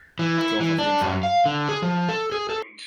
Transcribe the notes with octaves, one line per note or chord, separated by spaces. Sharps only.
E3
E4
E3
D4
F#2
F5
D3
G#4
F3
A4
G#4
A4